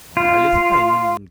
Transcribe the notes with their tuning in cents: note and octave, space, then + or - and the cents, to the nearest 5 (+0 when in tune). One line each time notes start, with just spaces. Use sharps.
F4 -10